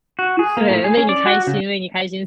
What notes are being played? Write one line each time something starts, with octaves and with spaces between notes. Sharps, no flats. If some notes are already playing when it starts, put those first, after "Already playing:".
F#4
G#4
A#3
A2
G#4
C#4
D5
F#4
C#3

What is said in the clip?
对，为你开心，为你开心。